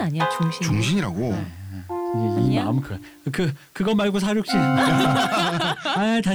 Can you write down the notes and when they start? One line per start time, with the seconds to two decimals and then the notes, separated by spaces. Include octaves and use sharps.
0.20 B3 G#4 B4 C5
1.89 F4 A5
2.36 D4
4.48 C4 F5 F#5